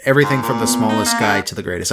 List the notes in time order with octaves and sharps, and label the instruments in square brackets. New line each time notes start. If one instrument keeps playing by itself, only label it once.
[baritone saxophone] G#2
A#2
[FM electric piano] B3
[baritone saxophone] D#4
A#3
D3